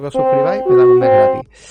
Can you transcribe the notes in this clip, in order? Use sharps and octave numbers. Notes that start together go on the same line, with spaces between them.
C4
F#4
C4